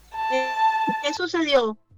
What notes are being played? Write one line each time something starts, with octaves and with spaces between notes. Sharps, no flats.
A5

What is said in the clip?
Eh, ¿Qué sucedió?